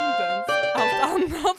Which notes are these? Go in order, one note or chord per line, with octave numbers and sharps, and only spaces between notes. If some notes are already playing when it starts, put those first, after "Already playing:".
Already playing: C5 F5
D5 G5
D5
B4 A5
G4